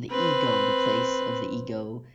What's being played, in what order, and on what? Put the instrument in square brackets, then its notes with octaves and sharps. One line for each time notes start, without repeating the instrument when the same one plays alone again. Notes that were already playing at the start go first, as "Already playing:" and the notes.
[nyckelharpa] C4 B4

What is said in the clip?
the ego the place of the ego